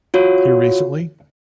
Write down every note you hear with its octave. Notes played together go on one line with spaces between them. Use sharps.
F4 F#4 C#5